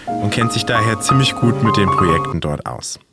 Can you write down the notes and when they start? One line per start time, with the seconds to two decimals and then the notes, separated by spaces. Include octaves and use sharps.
0.07 A#2 G#3 D#4 F5
0.41 D#6
0.75 C#6
1.09 D#6
1.42 C#3 G3 C#4
1.65 C6
1.88 C#6
1.98 D#6
2.09 C#6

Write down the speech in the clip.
und kennt sich daher ziemlich gut mit den Projekten dort aus.